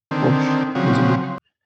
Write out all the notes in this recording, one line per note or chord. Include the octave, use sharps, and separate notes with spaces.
D3 D#3 C4
C#3 F3 F#3 C4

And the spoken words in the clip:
pós, mais ou menos,